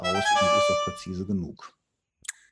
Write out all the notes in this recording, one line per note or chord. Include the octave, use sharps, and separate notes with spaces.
E5
G5
G#5
D5